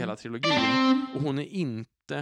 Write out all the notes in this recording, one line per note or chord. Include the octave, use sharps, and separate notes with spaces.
D5
D4
C4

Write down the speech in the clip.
hela trilogin och hon är inte